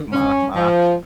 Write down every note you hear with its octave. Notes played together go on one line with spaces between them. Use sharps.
C#4
F3